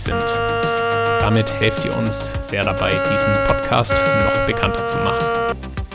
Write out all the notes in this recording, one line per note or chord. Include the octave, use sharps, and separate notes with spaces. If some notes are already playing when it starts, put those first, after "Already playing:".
A#3
A#3
C#4
C#4
C#4
A#3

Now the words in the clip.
sind. Damit helft ihr uns sehr dabei, diesen Podcast noch bekannter zu machen.